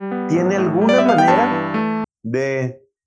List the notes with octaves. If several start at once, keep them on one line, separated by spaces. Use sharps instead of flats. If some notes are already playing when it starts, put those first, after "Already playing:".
Already playing: G3
B3
A1
A2
G3
D5
E5
B3 F5
G5
G2 A5
E3
A3